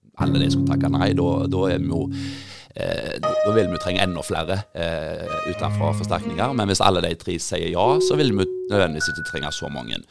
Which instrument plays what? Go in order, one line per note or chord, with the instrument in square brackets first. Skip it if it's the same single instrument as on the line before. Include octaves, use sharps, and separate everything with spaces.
[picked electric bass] G2 C#3 F3
[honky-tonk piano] D#5
[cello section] D#5
G#2
A#3
[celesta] F#4
F5
F#6